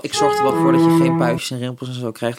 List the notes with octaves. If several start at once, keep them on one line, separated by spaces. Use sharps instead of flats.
G#4
E3